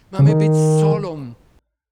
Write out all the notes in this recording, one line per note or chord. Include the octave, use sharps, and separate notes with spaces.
C#3
D#3